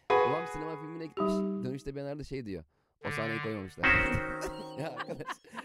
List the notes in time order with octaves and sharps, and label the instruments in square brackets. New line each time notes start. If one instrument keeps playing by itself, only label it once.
[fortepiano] F#4 G#4 B4
[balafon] G3 D#4 G4
[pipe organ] D3
[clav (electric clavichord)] D#3 C4 C#4 F#4 C5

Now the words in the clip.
Babam sinema filmine gitmiş dönüşte bir arada şey diyor. O sahneyi koymamışlar. ya arkadaş